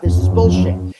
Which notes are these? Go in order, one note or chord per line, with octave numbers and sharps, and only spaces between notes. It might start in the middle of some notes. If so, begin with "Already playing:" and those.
F2
F#2
F2
F2
F#2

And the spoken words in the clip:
This is bullshit.